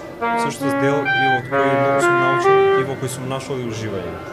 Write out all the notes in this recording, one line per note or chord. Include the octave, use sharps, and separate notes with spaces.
A#3
C#4
G5
C#3
F4
G4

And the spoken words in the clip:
всушност дел и од кој многу сум научил и во кој сум нашол и уживање.